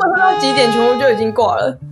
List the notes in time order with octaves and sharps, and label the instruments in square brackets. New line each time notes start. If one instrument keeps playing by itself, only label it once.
[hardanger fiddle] G#4